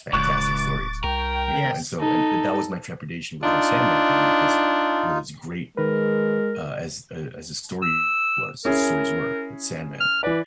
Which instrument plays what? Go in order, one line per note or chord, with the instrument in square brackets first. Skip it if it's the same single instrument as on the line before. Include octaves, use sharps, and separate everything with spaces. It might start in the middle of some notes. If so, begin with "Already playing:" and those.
[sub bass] D1 [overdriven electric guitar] C#2 [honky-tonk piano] C#6 F#6 [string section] D6 A6
[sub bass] C2 [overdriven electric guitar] A#4 [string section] G5
[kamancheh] D#4 A4
[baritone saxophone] D4 [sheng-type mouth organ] D#4 F4
[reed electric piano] D#3 B4 [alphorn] G#3 [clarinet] A#4
[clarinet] E6
[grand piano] C#4 E4 G#4 [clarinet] A#4
[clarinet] F6
[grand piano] E3 D5 [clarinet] B4